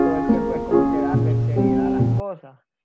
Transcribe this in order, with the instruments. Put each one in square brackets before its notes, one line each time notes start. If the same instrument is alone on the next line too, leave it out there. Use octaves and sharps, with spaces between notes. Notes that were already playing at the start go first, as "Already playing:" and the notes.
Already playing: [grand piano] C#4 F4 G#4
A#3
C#4 F4 G#4
A#2
G3 C4
A#2